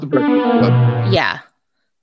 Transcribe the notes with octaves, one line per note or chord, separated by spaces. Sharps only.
D4
B3
A#3
B2
A#2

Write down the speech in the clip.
the breakfast club yeah.